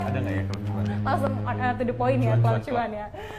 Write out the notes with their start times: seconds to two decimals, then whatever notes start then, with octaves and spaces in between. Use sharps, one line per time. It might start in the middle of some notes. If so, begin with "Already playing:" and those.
Already playing: G2
0.41 G#2
1.82 A#2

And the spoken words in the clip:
Ada nggak ya klub cuan ya? Langsung uh, to the point ya, Cuan, klub cuan, cuan ya.